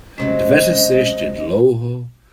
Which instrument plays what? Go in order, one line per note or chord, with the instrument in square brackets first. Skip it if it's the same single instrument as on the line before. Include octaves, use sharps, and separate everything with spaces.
[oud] D2 C3 F#3 [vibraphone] G#3 C#4 [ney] D#5